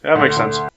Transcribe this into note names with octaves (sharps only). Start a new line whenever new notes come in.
D2
D2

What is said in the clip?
That makes sense.